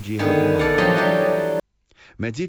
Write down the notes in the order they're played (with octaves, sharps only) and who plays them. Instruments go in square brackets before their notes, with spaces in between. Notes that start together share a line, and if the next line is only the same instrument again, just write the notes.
[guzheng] D3 D#3 B3 G#4
A4 D5 F5 F#5 G#5
F3 F#3 G4 B4 D#5 C6
E3 F#3 G3